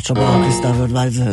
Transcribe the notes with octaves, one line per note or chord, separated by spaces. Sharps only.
G#2
C#3
F#2
A#2